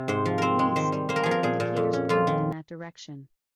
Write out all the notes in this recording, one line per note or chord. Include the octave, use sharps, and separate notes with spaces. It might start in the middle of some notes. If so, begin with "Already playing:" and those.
Already playing: C3
G#2 C5
F3
C4 A#4 C5
G#3
D#3 C5
G3
A#3 C5
A#4
F3 G#4
A#4
A#2 G#4
A#2
F2
C#4
F2 F4
D#3